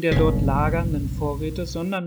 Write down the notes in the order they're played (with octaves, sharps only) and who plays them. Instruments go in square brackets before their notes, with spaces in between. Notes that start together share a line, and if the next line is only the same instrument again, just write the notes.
[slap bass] F#1 C#3 [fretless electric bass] B1 G2 C#4